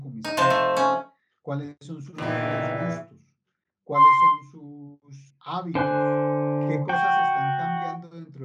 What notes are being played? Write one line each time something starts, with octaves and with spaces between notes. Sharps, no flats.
D#4
C3 F3 C5 A5
A3
C#4
E2 A#2 D#3 E3
C6
D3 C5 G#5 F#6
F#4 G5